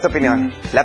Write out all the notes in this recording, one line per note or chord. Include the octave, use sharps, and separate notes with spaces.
B3
C4